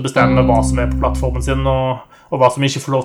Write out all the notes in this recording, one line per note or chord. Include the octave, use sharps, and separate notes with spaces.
C2 C4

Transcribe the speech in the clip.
å bestemme hva som er på plattformen sin, og, og hva som ikke får lov